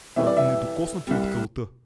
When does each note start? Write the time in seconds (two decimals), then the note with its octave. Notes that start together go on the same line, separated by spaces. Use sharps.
0.16 F2 E3 G3 E5
0.26 D5
0.37 E5
1.07 C2 C3 G3